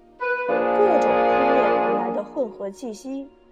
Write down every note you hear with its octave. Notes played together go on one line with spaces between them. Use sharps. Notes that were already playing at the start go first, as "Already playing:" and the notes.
B4
F3 A#3 D4 G#4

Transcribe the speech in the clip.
各种扑面而来的混合气息，